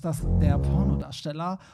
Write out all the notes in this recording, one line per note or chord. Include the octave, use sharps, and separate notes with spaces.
F1
C#2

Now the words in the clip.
das der Pornodarsteller